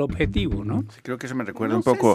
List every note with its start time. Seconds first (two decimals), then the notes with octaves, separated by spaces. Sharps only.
0.09 F2
0.23 G2
0.37 G#2
0.51 G#2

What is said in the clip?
objetivo, ¿no? Sí, creo que eso me recuerda no un sé poco.